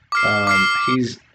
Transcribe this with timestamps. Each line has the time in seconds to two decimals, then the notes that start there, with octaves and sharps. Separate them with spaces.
0.12 D6 F6 C7
0.47 D6 F6 C7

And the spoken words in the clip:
Um, he's